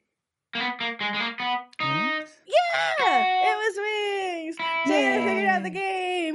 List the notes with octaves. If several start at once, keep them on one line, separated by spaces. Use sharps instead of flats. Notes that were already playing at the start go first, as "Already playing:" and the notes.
A#3
B3
A#3
G#3
G#3
A#3
B3
D#4
F#4
E4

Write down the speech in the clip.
Wings? Yeah, it was wings. Dana figured out the game.